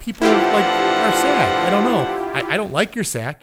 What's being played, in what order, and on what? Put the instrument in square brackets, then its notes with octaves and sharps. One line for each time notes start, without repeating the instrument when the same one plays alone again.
[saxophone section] A2 E3 F3 [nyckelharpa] D4 F#5 [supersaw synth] E4 F4 G4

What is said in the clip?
people like are sad. I don't know. I, I don't like your sack.